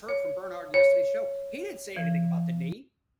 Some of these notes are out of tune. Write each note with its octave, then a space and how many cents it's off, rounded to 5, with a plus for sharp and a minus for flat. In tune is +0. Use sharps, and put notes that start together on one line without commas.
C#5 +10
C#5 -5
F3 -40